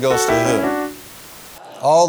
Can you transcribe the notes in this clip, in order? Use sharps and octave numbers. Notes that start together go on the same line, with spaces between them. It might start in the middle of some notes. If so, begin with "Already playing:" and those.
F#4 A4
E4 G4
C#4 E4
D4 F#4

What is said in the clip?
goes to whom? All